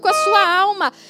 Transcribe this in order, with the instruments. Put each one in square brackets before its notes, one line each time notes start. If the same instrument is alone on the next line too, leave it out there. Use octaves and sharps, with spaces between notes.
[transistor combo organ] D#5